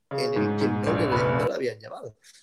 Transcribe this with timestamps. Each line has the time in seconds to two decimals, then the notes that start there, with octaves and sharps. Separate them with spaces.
0.11 C#3
0.36 G#2
0.61 G#2
0.86 A#1
1.12 F1 B4